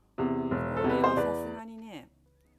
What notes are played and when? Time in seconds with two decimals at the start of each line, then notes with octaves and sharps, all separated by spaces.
0.18 E2 C3
0.51 E1
0.77 A4
0.84 E2 C3
0.89 B4
1.04 C5
1.17 E2 B4 D5